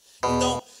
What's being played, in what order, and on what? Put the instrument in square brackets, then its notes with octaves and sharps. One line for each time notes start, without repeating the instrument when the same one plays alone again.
[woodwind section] E2 [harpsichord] B2